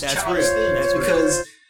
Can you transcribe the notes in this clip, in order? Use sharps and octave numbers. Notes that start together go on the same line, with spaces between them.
E5
F4 C5 C#5
F4 C5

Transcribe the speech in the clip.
That's childish real. things That's because